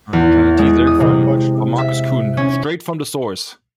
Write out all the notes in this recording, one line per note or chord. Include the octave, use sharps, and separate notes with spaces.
E2
G#3
D#6
C3
E5
C#4